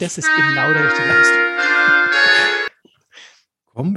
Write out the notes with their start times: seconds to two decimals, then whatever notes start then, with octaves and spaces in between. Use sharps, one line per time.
0.23 D#4
0.74 C#4 F4 A#4
1.57 D4 F4 C5 F5
2.12 F4 G#4 A4 B4 C#5